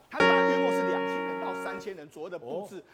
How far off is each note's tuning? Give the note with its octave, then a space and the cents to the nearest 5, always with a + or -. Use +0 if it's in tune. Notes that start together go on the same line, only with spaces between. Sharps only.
F#3 +0 C#4 +0 A#4 -20